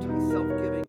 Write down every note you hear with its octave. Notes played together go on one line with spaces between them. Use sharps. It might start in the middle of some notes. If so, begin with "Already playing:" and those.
Already playing: E2 B2 G3 B3
D#4
A#4
C#5